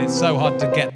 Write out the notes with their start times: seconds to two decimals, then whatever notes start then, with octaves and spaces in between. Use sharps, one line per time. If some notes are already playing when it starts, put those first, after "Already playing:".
Already playing: C3 E3 B3 C5
0.17 B4
0.45 C5
0.61 D#5
0.72 C5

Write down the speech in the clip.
it's so hard to get